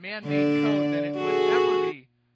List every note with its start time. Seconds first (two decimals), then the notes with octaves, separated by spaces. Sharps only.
0.25 D3 D5
1.15 F#4 G#4 A4